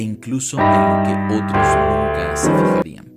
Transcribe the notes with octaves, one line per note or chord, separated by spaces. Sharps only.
G2 D#4 G4 E5 B5 A#6
D2 G4 C6
D#3 F3 G3 C#4 B4 C5